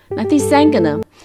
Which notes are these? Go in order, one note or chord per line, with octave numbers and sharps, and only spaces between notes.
G2 G4
G4
G2 A4
A4
A3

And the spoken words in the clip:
那第三个呢？